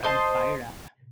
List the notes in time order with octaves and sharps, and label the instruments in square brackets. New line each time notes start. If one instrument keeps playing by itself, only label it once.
[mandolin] C5 D#5 A5